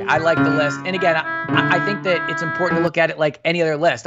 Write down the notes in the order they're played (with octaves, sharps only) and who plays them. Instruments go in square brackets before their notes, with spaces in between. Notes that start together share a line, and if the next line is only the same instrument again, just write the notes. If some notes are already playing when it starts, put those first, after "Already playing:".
Already playing: [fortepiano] G3
[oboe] G4
F4
[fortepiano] C#3
[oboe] E4
E4
[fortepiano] C#3
[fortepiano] D3 [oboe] E4
[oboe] F4
E4
[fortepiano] E3